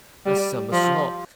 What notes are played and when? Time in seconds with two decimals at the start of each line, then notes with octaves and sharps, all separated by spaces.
0.26 G3
0.73 F3